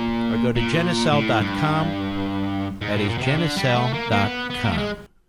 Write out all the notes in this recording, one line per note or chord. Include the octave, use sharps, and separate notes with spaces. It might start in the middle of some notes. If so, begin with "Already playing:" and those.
Already playing: A#2
A#2
A2
G2
G#2
A2
A#2
B2
C3
D3
G3
A3
A#3
A#3
B3
B3
A#3
A3
G#3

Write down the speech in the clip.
or go to Genucel.com. That is Genucel.com.